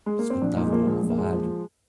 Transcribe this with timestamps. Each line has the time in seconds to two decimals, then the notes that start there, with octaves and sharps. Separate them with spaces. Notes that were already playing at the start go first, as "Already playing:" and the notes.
0.06 G#3
0.19 A#3
0.30 C4
0.41 A#1 D4
0.57 A#2 D#4
0.67 G#3
0.72 F3 A#3
0.87 A#1 G#3
1.02 A#1 G#3
1.10 A#3
1.18 A#2 G#3
1.32 F3